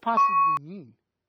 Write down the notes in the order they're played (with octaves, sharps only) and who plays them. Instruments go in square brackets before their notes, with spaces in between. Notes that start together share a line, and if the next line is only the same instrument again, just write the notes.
[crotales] C#6